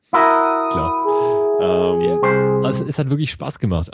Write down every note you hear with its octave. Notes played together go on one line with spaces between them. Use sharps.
E4 F#4 A#4 D#6
G#4
C2 G4 C5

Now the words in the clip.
Klar. Ähm, Ja. Also es hat wirklich Spaß gemacht.